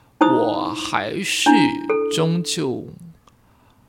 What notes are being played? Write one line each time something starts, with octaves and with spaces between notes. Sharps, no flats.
D#4 E4 C5 D#6
D4 E4
A4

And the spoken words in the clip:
我还是终究